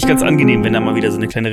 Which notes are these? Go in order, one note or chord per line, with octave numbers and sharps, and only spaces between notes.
C4
F3
G#3
F3
C4
F3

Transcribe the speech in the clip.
ich ganz angenehm, wenn da mal wieder so eine kleine